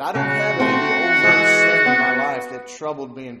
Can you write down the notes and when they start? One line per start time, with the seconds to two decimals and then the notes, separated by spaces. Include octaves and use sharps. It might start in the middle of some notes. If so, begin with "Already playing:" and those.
0.15 C#3 F#4
0.60 A3 C4
1.23 E3 G#3
1.86 B3